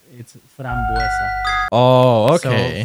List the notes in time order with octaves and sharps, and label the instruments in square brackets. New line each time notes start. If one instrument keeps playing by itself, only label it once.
[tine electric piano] G1 F#5 F6
[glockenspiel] F#6 B6
D#6 G#6 C7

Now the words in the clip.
it's frambuesa. Oh, okay.